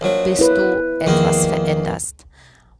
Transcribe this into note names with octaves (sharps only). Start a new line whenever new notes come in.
A#1 F#3
E4 B4
E2 D#3 F3 A#3